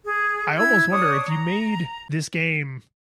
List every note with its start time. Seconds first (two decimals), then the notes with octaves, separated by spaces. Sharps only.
0.04 G#4
0.58 E4 E6 G#6
0.91 D4 C#5 D#6
1.28 A#5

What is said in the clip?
I almost wonder if you made this game